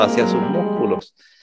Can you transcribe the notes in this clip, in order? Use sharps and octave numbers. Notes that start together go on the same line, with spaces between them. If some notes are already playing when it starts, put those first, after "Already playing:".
Already playing: A#3 C4
G#3
F#3
G3
G3
G#3
G#3
G3